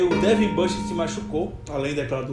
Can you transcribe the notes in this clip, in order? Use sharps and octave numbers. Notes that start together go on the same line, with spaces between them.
G2 G#3 A#4 C6